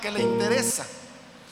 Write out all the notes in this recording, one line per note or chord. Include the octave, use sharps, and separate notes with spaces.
A#2 G3 A#4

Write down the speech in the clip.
que le interesa.